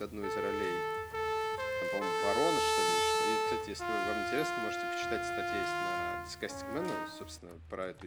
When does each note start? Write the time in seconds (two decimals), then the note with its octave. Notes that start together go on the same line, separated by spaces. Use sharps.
0.24 A4
1.14 A4
1.58 C5
2.02 A4
3.81 F4
6.49 C#4
6.78 D#4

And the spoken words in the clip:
одну из ролей там, по-моему, Барона, что ли, еще. И, кстати, если вам интересно, можете почитать статьи есть на Disgusting Man, собственно, про эту